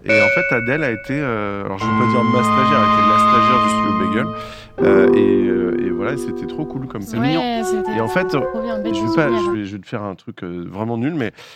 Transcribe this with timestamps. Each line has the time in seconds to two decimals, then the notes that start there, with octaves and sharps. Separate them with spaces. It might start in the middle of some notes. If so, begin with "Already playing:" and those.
0.09 C#5 F#6 C#7 D7 E7
1.81 A2 C6
2.36 D#5
4.78 F3 B3 G4
7.55 F#4
7.84 A5
8.05 F#4
8.39 C5
8.53 C5
8.82 E4
9.21 F4